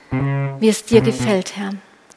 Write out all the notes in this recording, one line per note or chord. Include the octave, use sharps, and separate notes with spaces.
C3
C#3
B2
C3
B2